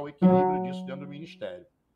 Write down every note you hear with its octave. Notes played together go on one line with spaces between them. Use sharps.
F#3